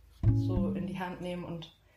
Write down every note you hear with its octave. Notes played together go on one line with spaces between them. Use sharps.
A2 C#4
G3